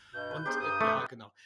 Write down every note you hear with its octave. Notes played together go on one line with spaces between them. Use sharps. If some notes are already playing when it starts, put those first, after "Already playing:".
G2 B2 G6
B4
B3 D4 G4 G#4 A#4 C5
G2 D#6
A3 B4 C6 D6